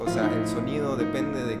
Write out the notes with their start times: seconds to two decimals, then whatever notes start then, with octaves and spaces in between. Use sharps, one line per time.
0.06 A2 F3 F4
0.15 E4
0.23 D#4
0.31 E4
1.00 D#4
1.19 D#4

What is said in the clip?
o sea, el sonido depende de